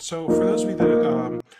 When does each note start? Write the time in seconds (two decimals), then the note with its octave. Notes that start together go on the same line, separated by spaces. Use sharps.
0.28 F3 A#3 D#4 A#4
0.80 F3 A#3 D#4 A#4